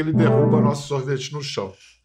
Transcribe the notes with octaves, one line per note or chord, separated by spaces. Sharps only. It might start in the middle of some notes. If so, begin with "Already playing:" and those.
B2 G3 A3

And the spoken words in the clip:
ele derruba nosso sorvete no chão.